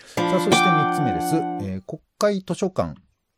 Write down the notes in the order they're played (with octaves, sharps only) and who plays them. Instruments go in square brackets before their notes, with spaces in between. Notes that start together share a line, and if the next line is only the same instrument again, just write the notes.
[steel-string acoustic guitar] F3 D4 [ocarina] B5
[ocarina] F#5 [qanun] G5 D6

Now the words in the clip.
さあ、そして三つ目です。えー国会図書館。